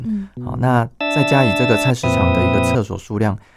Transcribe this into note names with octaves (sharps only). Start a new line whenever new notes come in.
B2
D4 E5 E6 A6
F2 A#2 C4 B4 E5 D#6